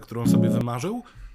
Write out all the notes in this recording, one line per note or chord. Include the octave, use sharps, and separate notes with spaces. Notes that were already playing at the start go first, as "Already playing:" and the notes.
A#2 F3 G#3 C#4